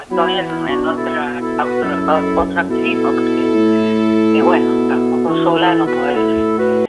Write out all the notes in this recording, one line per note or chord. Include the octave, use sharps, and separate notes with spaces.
F#3 B3 E4
E3 B3 E4
B2 D4 F#4
E4 A4
E4 A4
F#4 B4
F#2 E4 A4
E4 A4
B2 E4 A4
A2
B2
E3 D4 F#4
E3 E4 A4
B2 F#4 B4
A2 E4 A4
F#4 B4